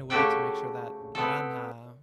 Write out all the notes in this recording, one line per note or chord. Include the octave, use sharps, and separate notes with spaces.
C#3 A3 F#4 G4 A4 G5
B3 C4 A4